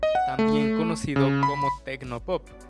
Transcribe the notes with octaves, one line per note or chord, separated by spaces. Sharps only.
D#5
F#5
A3
C#3
B5